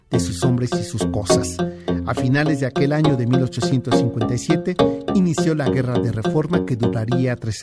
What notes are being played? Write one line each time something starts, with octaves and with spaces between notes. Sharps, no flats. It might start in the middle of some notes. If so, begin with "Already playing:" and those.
F2
F3
F3
F2
F2 D#4 F#4
F3
F2
C#3
C#3
F3
C#3 C#4 F4
F3
F3
F3 A#3 C#4
C#2
F3
C#3 A#3 C#4
C#2
F3
F#2
F#2
F3
F#2
F#2
F3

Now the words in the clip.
de sus hombres y sus cosas. A finales de aquel año de 1857 inició la Guerra de Reforma que duraría tres